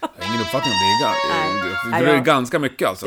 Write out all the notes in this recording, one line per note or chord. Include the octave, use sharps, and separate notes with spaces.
E4
A#5
C#5
F5